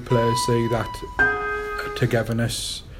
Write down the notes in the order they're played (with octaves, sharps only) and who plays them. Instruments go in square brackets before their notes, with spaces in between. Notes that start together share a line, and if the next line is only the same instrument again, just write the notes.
[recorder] B5
[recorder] G#4 [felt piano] G6